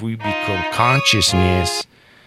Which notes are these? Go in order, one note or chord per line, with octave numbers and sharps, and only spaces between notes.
D#4 F4
C#5 D#6
F4 G#4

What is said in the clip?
We become consciousness,